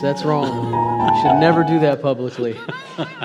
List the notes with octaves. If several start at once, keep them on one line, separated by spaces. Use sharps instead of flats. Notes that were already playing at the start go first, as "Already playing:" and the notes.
Already playing: F#3 G#5 A#5
B3
A#2
D#3 G#5 A#5
G#3 G5 A5
C#4 F#5 G#5
D#3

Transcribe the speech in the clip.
That's wrong. You should never do that publicly.